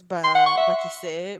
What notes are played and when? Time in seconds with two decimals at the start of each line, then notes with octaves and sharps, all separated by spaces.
0.24 C6
0.35 F#5
0.46 C#6
0.57 E5